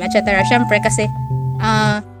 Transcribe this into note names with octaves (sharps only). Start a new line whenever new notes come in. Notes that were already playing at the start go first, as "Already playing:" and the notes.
Already playing: A3 F#5
B2 A5
C3
C3
C#3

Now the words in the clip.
etc. Syempre, kasi ah,